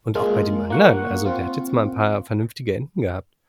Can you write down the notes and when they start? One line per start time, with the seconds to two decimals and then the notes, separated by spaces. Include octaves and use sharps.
0.15 G#3 A#3 F4
0.70 A#3 F#5 C#6
1.26 C4 F4